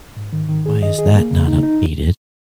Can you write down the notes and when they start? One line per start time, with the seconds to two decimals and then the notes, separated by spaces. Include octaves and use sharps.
0.16 G#2
0.33 D#3
0.49 D#3
0.66 G#4
0.83 D#5
0.99 G#4
1.15 A#3
1.31 C#3
1.48 D#4
1.63 D#4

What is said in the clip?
Why is that not updated?